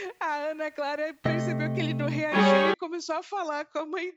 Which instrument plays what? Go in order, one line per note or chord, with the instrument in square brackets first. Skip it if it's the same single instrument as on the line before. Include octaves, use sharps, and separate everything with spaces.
[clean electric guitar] C3 A3 D#5
[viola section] G3 G#4 [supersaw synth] C#5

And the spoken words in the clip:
a Ana Clara percebeu que ele não reagiu e começou a falar com a mãe